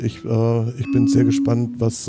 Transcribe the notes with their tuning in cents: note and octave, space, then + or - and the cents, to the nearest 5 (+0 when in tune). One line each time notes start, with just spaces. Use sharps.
E4 -10
C#4 +0
B3 -35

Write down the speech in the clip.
Ich, äh, ich bin sehr gespannt, was,